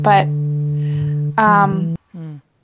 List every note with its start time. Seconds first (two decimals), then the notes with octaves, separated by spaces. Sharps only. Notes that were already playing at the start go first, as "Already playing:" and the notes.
Already playing: D3
1.47 F3
1.55 E3
1.64 D3
1.72 E3